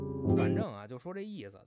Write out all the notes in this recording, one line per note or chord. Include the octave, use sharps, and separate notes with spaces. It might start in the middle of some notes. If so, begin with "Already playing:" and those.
Already playing: F2 C#3 G3
G#2 F3 C4 G4